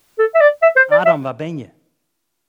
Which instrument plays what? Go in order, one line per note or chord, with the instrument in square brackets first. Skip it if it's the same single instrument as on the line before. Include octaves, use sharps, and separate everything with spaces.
[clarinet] A4
E5
D5
E5
C5
D5
E5